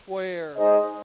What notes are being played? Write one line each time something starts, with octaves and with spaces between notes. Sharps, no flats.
G#3 D#4 G#4 C5 D#5